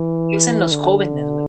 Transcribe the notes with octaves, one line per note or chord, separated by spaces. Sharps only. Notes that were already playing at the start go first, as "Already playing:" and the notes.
Already playing: E3
D3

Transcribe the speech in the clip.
¿qué hacen los jóvenes, güey?